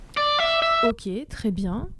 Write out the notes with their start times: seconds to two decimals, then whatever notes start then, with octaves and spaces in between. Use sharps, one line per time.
0.17 D5
0.39 E5
0.62 E5